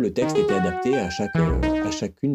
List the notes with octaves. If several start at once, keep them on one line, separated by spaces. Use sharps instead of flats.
D#3
G#4
F#4
G5
E3
B1
D#4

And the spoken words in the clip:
le texte était adapté à, chacune